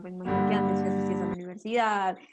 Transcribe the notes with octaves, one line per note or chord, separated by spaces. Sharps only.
G2 D3 G3 A#3